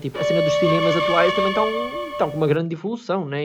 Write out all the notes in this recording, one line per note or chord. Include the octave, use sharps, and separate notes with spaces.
D5 C#6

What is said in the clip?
Tipo, a cena dos cinemas atuais também estão, estão com uma grande evolução né?